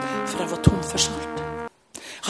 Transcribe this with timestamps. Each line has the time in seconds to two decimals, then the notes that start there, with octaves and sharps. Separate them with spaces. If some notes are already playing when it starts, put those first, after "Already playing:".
Already playing: C#3 C4
0.13 G#3
0.33 A#3 D#4
0.54 D#4
0.74 D#2
0.95 D#2
1.16 D#3
1.36 D#2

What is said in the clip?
for jeg var tom for salt. Jeg